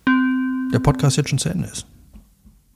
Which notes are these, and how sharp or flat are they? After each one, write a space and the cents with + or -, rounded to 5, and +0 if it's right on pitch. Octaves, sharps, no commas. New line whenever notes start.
C4 -20